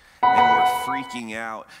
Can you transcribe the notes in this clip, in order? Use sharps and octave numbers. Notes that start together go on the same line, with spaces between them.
F#5 B5
F#5 B5